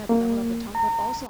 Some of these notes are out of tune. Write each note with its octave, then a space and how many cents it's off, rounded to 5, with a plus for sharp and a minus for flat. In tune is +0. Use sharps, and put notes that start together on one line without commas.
A#3 -10
A#5 -30